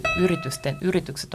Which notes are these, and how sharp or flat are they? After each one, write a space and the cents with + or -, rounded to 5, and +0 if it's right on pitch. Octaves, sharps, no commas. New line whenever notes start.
E5 -25